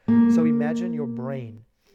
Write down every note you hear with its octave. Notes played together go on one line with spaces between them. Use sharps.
A#3